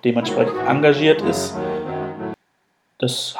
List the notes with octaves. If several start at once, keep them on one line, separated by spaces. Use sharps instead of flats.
G#2 D#3 F#3 E4
F#4
A4
G#4
A2 E3 F#4
D#2 C#3 F#3
A3
F#2 C#3 F#3 G#3
D#2 D#3 F#3 A3
A3
F#2 D#3 F#3 C4
G#3
A2 F#3 A3